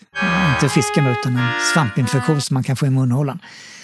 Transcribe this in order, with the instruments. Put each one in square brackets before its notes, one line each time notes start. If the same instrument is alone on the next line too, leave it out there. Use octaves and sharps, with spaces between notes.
[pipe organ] D#2 G3 C#5 G#5 G6
G#4
D4 F4 A#4 G#6
B3